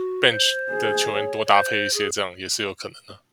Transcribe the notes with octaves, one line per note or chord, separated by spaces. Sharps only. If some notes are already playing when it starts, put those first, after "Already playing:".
Already playing: F#4
C5
G#4
C#5
C#5
C5
G#4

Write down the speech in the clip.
bench 的球员多搭配一些，这样也是有可能的。